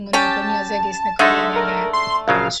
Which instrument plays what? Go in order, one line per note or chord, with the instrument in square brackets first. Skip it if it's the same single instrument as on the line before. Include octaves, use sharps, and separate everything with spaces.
[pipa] C#4 G4 [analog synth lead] A5
[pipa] D3 A3 [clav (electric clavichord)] G#3 D#4 A4 [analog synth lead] E5
[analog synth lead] A#4
C6
[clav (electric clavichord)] A#1 C#3 F#3 [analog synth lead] F5